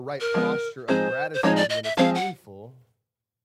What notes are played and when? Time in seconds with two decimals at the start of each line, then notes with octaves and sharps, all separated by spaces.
0.20 A#4
0.34 F3 G#3 B3
0.88 F3 G#3 C4 D#4 G#4 C5
1.34 C5
1.43 F3 G#3 C4 D#4 G#4 C#5
1.56 D5
1.70 D#5
1.84 E5
1.97 F3 G#3 C4 D#4 G#4 F5
2.15 F#5